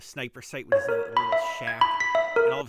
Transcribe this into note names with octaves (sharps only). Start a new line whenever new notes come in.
C#5
A#4
B5
E5
G#6
B5
B6
E5
A#4